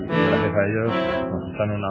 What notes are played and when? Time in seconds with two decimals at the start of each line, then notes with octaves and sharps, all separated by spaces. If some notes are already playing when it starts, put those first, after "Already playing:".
0.10 E3 A3 D4
0.85 F#3 C4 E4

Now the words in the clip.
gracias a ellos nos echan una